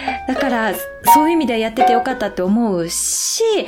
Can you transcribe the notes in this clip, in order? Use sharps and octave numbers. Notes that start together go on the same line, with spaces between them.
G5
C#5 D#5
C#5
F#5 A#5
F4 G4 C5 F#5
B4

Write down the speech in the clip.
だから、そういう意味ではやっててよかったって思うし、